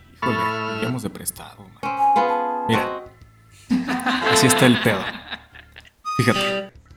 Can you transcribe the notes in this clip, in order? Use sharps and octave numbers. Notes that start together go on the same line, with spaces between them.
A2 E5 B5 C#6 F6 A6
C4 C#4
G#5
B3 F4 G#4
A5
C4 F#4 D#5
F3 A4 E5
D#6
G3